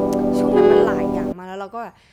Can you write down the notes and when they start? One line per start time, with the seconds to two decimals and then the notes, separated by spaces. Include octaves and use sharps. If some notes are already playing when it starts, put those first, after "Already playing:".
Already playing: E2 B2 G3 B3 D4
0.52 F#4 G#4